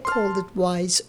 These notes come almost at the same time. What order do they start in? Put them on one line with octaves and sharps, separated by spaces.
C6 F6 A5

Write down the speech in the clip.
called it Wise